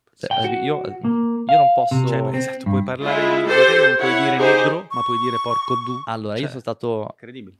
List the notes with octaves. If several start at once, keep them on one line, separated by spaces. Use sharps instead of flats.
G5
F#4
A#3
F5
C3
C4
G2
G#3 E4 F4
G4 A4 C5
E4 C#5 F#5
D#4 G4 G#4 C5
C#6